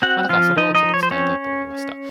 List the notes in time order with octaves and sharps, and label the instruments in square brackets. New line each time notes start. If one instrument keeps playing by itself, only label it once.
[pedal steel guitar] C4 F#4 F#5
F3 F4 F5
F3 D#4 D#5
D#4 D#5
F3
C#5
C5
C4 C#4 C#5